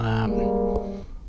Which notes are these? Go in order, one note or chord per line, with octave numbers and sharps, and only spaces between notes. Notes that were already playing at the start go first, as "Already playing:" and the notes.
G3 G#3 A#3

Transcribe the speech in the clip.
ehm,